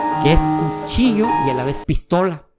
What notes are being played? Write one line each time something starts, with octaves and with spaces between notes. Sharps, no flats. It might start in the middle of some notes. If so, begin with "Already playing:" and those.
Already playing: G#3 D4 G#5 A#5
D#3
D#3
G#3
D4
D3
A#5
D3 G#5
G#3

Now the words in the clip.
que es cuchillo y a la vez pistola.